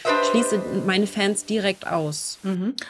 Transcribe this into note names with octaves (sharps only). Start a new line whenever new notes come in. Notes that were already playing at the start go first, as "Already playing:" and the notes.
D4 G4 B4 C5 D#5 E5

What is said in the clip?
schließe meine Fans direkt aus. Mhm.